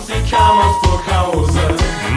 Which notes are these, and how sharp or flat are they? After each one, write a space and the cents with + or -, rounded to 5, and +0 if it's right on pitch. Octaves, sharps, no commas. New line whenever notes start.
A#5 +30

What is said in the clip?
sie aus Burghausen.